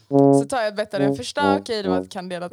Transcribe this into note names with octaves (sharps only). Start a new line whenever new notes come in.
C#3
C#3
G2
F#2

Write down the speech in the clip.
Så tar jag ett bett av den första, okej det var ett kanderat